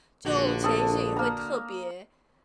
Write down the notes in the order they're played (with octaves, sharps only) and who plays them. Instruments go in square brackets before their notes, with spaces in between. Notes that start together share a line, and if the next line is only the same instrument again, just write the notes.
[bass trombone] A#1 [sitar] D3 F#4
[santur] A4 A5 D#6
A#3 A#5